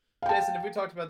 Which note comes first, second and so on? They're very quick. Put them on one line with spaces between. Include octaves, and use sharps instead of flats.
F5 G5 A5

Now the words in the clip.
Jason, have we talked about